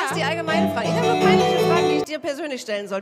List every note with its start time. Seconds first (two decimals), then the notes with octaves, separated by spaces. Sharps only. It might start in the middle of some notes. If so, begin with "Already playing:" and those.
0.11 A1
0.48 G2 E3
0.84 A1 E4
1.02 D4 F#4
1.20 G2 E3 F#4 A4
1.39 G4 B4
1.58 A1 F#4 A4
1.76 D4 F#4